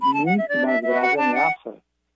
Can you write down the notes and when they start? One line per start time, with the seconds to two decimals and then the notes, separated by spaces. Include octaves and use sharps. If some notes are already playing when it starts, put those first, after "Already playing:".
0.01 B5
0.13 A5
0.25 F#5
0.37 E5
0.49 D4 D5
0.66 E5
0.83 F#4 B4 E5
1.00 F#5
1.16 D4 A5
1.33 F#5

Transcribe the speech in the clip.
muito mais grave ameaça,